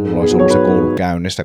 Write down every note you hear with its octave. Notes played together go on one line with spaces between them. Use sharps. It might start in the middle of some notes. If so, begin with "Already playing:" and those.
Already playing: G#2
B3
G#4
F#3
C#5
G#2 B4
G#2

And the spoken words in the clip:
mulla olisi ollut se koulu käynnissä,